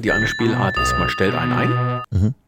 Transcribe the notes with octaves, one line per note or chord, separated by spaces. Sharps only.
D1 A6
B2
B1 D#6
B2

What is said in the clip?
Die eine Spielart ist, man stellt einen ein. Mhm.